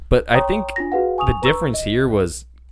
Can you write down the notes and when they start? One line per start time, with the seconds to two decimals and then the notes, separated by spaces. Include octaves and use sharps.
0.33 C#5 G5 A#5 C6 C#6 D#6
0.76 D4 F4 A#6
0.92 F#4 G#4 B4 F5 F#5
1.18 G#5 C#6 D#6 F7
1.42 B4 A#5 C#6 E6
1.74 D#5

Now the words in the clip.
But I think the difference here was